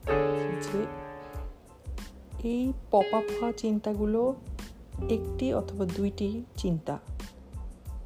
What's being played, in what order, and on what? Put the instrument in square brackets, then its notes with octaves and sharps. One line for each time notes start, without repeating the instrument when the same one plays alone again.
[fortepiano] D3 G#4 A4 C#5
[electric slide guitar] G#4
[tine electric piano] F2 G4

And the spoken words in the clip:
যে এই পপ আপ হওয়া চিন্তাগুলো একটি অথবা দুইটি চিন্তা।